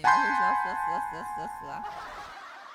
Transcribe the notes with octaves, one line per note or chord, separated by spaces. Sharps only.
F#5 G#5 A5 B5 C6 G6